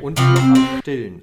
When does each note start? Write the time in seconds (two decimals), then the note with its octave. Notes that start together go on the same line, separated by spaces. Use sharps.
0.16 C3 E3 F3 F4
0.36 C4 C5
0.55 C4 C5